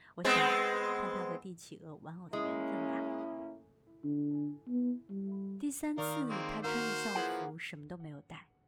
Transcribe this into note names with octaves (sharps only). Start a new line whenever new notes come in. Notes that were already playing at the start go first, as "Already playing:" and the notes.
G#3 B3 C4
G#3 A#3 C#4 E4
D3
B3
G3
D#3 A#4 D5 F5
G#3 A#3 C4
A#3 F#4 C5 A#5 F6
E3 F3 G#4 F#5